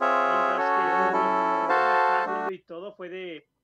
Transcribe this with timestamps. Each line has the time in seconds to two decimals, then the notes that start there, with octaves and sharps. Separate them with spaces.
0.01 C4 F4 G#4 C#5 E5
0.56 C#4 F#4 A4 C#5
1.13 C#4 E4 A4
1.68 F#4 A4 C5 F5 A5
2.25 A3 D4 F#4